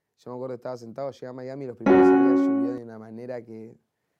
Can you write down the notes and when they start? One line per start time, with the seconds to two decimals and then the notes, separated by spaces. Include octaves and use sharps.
1.86 C#4 F#4